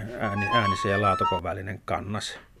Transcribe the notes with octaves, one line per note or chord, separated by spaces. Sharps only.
C#6
G#5
C6
C#6
C#6
D5
E6
A#5